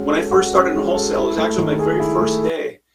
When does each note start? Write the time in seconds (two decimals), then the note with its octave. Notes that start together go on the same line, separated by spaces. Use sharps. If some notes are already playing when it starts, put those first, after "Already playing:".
Already playing: G#3 C#4 F#4
0.10 A4
0.31 F#4
0.53 C#4
0.75 G#3
0.95 A4
1.16 E4
1.38 A3
1.58 D#3
1.79 G#4
2.00 E4
2.21 A3